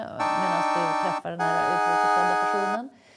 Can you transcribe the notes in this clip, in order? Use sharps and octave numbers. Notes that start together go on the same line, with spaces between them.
D4 D#4 G5 A5 C#6 E6
D#4 G#4 F#5 G#5